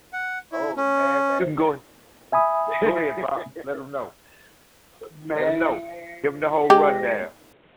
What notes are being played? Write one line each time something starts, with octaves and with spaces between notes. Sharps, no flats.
F#5
E4
C#4
E5 G#5 B5 D#6
G#3 G4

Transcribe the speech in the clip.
Oh man, man. You can go, go ahead, Bob. Let them know. Let them know. Give them the whole rundown.